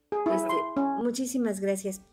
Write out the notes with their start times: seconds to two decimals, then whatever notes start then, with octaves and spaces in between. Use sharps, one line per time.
0.12 G#4
0.26 E4
0.49 C6
0.77 C#4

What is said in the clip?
Este, muchísimas gracias.